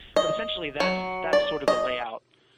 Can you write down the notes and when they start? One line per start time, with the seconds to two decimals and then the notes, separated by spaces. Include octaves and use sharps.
0.16 D#5
0.80 F#3
1.33 D5
1.68 D#5